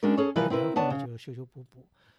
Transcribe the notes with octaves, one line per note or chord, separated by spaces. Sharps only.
G#3 C#4 D4 F#4 A#4
C#4 G#4 A4 C#5
E3 F3 G3 A#4 B4
C4 E4 A#4 B4
B3 D4 C#5 A5
C#3